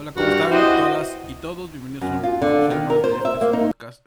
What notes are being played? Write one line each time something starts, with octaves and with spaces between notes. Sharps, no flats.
G2 F#4 G4 A#4
E4 F#4 G4 B4 C5 D#5
F#2
F4
D3
D#3
A#4
C5
E5
A#3
D#4